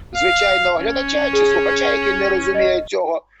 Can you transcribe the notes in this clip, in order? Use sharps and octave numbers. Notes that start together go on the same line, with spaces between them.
F5
C#4
G#4 G#5
D#5